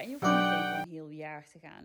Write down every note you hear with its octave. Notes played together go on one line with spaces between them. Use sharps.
B1 F#3 D4 D5 F#5 G5